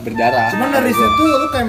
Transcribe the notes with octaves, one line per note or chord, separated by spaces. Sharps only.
A5
D#4
D6
E6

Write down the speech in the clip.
berdarah. Cuman dari Kata gua. situ lu kayak